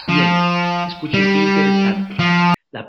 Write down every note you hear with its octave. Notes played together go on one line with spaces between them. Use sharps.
F3
G3
F3